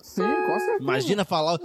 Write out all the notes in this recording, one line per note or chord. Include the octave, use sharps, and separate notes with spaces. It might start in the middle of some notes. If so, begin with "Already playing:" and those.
F#4 A4 G#5 G#6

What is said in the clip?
Sim, com certeza. Imagina Fallout.